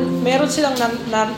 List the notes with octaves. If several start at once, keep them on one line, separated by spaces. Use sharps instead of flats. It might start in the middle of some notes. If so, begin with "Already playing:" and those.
Already playing: F2 F3 C5